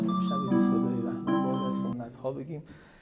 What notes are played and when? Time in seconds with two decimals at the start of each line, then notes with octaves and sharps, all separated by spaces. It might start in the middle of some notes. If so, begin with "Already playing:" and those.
Already playing: F#3 A3 E4
0.08 D6
0.27 D6
0.48 G3 B3 E4
1.27 G3 C4 E4 C6
1.54 C6